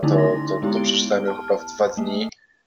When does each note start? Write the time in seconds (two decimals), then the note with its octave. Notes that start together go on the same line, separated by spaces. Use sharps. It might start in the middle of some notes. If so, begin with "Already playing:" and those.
0.03 D3 A3 C#4 D#4 E4
0.18 C6 A#6
0.62 G#3 B3 D#4 E4 G4
0.75 D7 G7
1.25 A5 F6
1.97 A3 A#3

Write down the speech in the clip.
to, to, to przeczytałem ją chyba w dwa dni